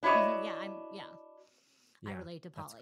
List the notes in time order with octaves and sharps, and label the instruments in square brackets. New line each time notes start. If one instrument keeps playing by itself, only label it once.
[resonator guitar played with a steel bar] D4 E4 F#4 C#5 D#5